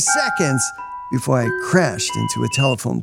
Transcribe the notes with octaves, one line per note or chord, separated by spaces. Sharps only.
G5 G#5 F6 G6
B5
F#4 G6
B5 C7 F#7
E7 F7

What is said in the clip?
seconds before I crashed into a telephone